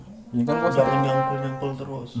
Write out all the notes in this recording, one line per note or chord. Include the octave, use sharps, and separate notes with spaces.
A#3
C4
C4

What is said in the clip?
Ya kan kok jangan nyangkul-nyangkul terus.